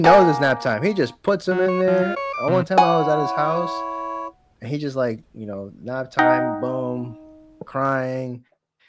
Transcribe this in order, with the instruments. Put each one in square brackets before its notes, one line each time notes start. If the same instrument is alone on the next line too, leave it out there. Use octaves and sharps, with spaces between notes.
[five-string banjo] A#3 F#5 G#5
[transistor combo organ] F#3
C#5
F3
F4
C#5
D6
C3
[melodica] E4 C#5 [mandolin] F#5 [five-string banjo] G#5
[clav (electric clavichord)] D#4 D#5 F#5 G5 A#5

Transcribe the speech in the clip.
knows it's nap time. He just puts them in there. One time I was at his house, and he just like you know nap time. Boom, crying,